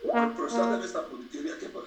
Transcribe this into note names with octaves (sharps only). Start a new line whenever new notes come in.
A#3
A#3